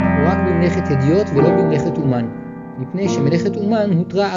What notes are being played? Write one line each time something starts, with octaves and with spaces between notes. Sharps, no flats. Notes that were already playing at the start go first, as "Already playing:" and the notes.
Already playing: F2 C3 G3
C3 E3 A#3 D4 G4
A2 F3 A#3 F4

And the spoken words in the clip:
הוא רק במלאכת הדיוט ולא במלאכת אומן, מפני שמלאכת אומן הותרה